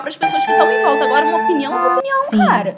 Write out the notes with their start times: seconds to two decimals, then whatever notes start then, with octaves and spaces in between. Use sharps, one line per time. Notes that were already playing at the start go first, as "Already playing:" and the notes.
0.23 G5
0.47 A3 A5
1.71 B3 F4